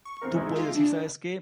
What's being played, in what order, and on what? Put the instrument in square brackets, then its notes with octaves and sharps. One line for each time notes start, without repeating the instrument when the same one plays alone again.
[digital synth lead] C#6
[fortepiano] E2 C4 A#4
E3 G#3 D#4
[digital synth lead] F4
D4
[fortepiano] B4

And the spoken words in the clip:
tú puedes decir, ¿sabes qué?